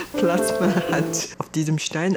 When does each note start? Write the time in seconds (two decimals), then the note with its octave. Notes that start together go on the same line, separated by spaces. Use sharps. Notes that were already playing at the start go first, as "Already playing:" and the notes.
0.14 D4 C5
0.38 A3
0.63 F4 B4
0.80 C5
0.89 E3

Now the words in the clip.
Platz man hat auf diesem Stein.